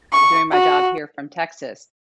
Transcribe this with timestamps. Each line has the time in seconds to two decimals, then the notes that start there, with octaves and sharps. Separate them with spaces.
0.12 C#6
0.52 F#4